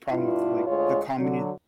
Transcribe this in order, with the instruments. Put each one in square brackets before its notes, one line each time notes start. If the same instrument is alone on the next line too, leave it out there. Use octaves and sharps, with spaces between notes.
[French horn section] G2 B2 D4 E4 F4
D2 G#3 F4 C#5
D3 F#3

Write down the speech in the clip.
problem with like the comedy